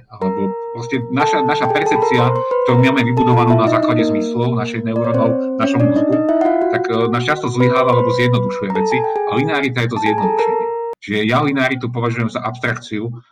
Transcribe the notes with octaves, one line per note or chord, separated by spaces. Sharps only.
A#4 A#5
A4 A5
G5
G#4 G#5
A4 A5
B5
A#4 A#5
C5 C6
C5 C6
B4 B5
A#4 A#5
A4 A5
F4 F5
E4 E5
D#4 D#5
D#4 D#5
A#3 A#4
D5
C#5
C4 C5
C#4 C#5
D4 D5
D#4 D#5
D#4 D#5
E4 E5
F#5
F4 F5
F#4 F#5
B4 B5
C5 C6
B4 B5
A#5
A4 A5
G#5
G5
G#4 G#5
A5
G#4 G#5
A#5
A4 A5
A#4 A#5